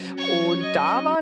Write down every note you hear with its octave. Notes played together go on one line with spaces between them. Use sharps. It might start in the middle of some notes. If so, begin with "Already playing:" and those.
Already playing: F#3 C#4 F#4
C#5
D#5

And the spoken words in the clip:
Und da war